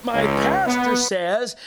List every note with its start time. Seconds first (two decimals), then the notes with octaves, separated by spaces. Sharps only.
0.14 C#2
0.66 B3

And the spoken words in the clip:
My pastor says